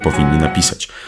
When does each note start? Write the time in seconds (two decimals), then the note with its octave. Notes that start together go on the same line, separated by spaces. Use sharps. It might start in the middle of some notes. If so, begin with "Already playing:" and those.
Already playing: G#2 F#5
0.13 F#3 G#5
0.46 F#5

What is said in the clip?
powinni napisać.